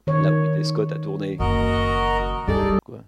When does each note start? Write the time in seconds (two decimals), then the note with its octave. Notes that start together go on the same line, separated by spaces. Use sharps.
0.07 D#3 C#5
1.40 F#1 F#4 A#4 D#5
2.48 G2 G3 D#4 G#4 A4 D5